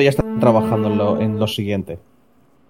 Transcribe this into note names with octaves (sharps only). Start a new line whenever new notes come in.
A3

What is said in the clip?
ya está trabajando en lo, en lo siguiente.